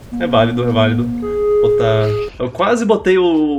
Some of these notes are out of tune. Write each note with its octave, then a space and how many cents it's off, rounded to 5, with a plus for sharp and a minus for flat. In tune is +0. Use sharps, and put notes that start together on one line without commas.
A#3 +45
G#4 +5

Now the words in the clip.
é válido, é válido. Botar. Eu quase botei o,